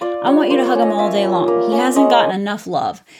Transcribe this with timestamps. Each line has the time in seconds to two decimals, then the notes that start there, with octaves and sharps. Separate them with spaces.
0.01 F4 D5
0.26 G3 C#5
0.50 A#3 C5
0.66 C#5
0.75 C#4
0.82 D#5
0.99 F4 E5
1.23 G3
1.48 A#3
1.72 C#4
1.96 G#3 D#5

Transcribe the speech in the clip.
I want you to hug him all day long. He hasn't gotten enough love,